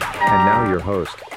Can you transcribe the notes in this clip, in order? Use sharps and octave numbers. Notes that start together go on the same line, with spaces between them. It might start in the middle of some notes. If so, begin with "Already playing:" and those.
G3 D4 G4 A#5